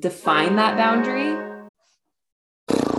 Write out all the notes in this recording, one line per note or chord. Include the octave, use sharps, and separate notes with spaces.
G#3 D#4 F#4 G#4 C5 C#5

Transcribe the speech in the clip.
define that boundary